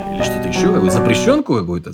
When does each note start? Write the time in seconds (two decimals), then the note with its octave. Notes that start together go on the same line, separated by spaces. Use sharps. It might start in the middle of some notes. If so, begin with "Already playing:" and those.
Already playing: G3
0.19 B2 D#5
0.55 F#3
0.87 C#5
0.93 B2 D5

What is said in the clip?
Или что-то еще? Какую запрещенку какую-то?